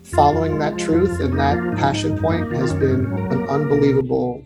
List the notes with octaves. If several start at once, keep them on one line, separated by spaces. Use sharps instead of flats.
F2 F4
F2
G#3
F3
F2
F2
C#4
A#3 D#4
F3 F4
G#2 D#4
G#2
F#2
A#3
D#3 F4
F4
F#2 C#4
D#4
G#2 C#4
C#4
F#3
A#4
A#3 A#4
A#3
B2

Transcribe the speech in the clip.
Following that truth and that passion point has been an unbelievable